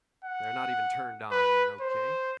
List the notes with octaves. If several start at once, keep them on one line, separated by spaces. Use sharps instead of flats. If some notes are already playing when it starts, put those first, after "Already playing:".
F#5
B4
C5